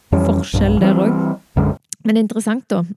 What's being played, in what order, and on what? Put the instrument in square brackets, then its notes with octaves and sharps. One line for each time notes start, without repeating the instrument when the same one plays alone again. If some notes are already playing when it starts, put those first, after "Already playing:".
[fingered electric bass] F2 E3 G3 C#4
B1 G2
E3 G3 C4
B1 F#2 D3 G#3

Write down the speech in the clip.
forskjell der òg. Men det er interessant da,